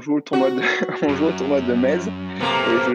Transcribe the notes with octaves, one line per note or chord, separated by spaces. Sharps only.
F#4
F#2
C3 A#3 B3 A4